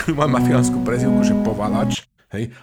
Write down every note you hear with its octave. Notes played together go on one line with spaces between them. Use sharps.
B2 F#3 B3
B2 G#3 B3
B2 G#3 C#4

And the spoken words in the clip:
mal mafiánsku prezivku, že povalač, Hej?